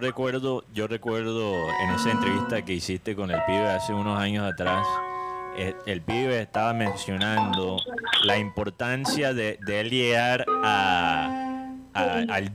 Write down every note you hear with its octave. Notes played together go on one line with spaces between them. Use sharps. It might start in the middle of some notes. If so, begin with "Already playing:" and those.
C4 A#5
F#4 A#5 B5
D#3 A#3 C#4 B4 E6 F#6
D#3 B3 C#4
B2 F3
E5 A#5
F#4 C#5 C6
G5
F4
B4
A5
B4
C4 A4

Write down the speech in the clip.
recuerdo, yo recuerdo en esa entrevista que hiciste con el pibe hace unos años atrás, eh, el, pibe estaba mencionando la importancia de, de llegar a, al